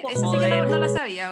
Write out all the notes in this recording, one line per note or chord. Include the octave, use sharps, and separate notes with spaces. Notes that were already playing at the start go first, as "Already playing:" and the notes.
B2 G#3 B4
C#5
B4
G#4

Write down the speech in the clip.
Pues, Eso sí que no, no la sabía,